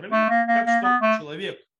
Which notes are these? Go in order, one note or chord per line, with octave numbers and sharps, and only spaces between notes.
A3
A#3
A#3
A#3
B3
A3